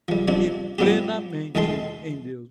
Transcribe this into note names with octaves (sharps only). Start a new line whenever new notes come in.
F3 G3
F3 G3 C4 D4
F3 G3 B3 C4 G4
D2 E3 G#3 A4 G5 C6